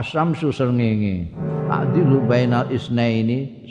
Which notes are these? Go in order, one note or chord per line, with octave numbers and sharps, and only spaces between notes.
C3 D#3 F#3 A3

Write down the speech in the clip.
asyamsu srengenge. Ta'dilu bainal isnaini